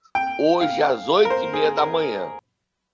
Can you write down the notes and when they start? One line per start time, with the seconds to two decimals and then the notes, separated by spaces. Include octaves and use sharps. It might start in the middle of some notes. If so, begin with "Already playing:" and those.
0.15 G5
0.61 F5
1.25 A#4
1.30 C5
1.53 G#4
1.78 A#4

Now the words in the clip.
hoje às oito e meia da manhã.